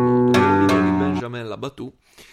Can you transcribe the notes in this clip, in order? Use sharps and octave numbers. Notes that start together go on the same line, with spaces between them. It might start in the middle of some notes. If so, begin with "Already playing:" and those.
Already playing: B2
G2
F#2